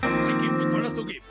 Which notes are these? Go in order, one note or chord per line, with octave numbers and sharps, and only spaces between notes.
D#3 F3 A#3 C4